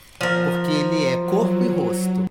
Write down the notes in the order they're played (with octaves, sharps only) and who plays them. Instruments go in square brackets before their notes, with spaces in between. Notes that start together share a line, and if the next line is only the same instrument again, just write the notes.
[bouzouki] F3 A#4
[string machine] F#3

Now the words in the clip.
Porque ele é corpo e rosto.